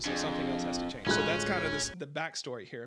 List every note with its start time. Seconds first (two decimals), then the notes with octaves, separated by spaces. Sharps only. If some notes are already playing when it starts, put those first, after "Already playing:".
0.05 F2 D4 G#4
1.07 D2 A2 G#3 C#4 F4 F#6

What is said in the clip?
So something else has to change. So that's kind of this, the backstory here.